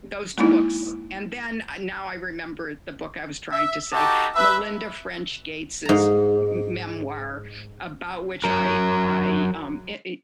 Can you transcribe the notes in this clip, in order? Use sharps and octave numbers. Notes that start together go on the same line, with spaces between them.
G#3 A#3 D#4 E4
E5
D#4 F#4 G4 A4 A5 D6
B4 E5
G#2 A#5
F#3 A#4